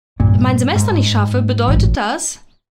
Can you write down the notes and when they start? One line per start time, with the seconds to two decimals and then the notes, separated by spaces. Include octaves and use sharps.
0.20 G2 A#2
0.76 G#2
1.68 A1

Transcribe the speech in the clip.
mein Semester nicht schaffe, bedeutet das,